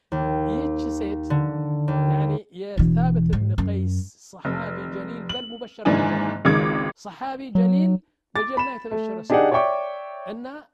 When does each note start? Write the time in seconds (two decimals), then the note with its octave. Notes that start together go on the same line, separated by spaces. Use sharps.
0.12 D#2
1.30 D3
1.88 D#2
2.78 E1 E3
3.33 G#2
3.58 F#2
4.45 F1
5.29 F#7
5.85 F#1 G#2 D#3 E3 D4 G#5
6.45 G#1 C#2 D#3 G#3 D6 G#6
7.55 F#3
8.35 D6 A6
8.57 B5 E7
8.91 A3
9.30 D4 D#4 G4 G#4 D5 F#5
9.52 C#5 D5 E5 G5 C#6 D6